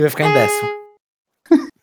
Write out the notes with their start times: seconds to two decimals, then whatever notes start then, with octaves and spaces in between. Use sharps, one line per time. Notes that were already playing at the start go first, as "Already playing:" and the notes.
0.22 G#4